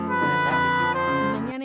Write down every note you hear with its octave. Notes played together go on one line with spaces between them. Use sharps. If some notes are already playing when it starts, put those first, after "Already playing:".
Already playing: F#2 F3
B4
D3
F2 B4
F3
C5
C#3